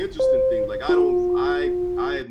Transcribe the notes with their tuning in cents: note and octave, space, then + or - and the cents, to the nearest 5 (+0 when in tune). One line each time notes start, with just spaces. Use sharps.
C5 +0
F4 +40